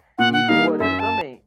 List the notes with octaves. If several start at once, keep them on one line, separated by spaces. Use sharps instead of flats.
A#2 F#5
F#5
G3 A#3 D#4 F5
F#2 E5
A5